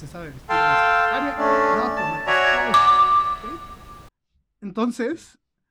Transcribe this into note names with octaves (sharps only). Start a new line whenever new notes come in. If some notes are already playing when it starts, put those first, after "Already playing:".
A4 F5 G5 A5 C6
G#4
A3 C#4 D4
A5
F#4 C#5 D5 E5 G#5 A#5
D6